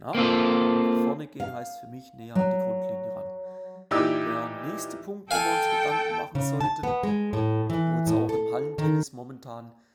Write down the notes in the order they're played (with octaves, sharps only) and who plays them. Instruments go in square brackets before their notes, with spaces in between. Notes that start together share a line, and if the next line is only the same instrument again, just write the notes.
[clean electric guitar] A#3 C4 F4 A4
[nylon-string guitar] F5
F#3
[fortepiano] A#2 E3 D#4 G4 D5 E6
[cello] A4 G5 [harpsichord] F5 G#5
[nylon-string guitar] C#3
A5
B3
G#3
A2
E3
A2
A4
D#3